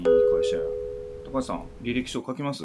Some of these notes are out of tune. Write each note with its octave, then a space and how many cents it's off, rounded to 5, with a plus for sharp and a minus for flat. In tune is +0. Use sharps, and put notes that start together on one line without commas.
G#4 +0 B4 +0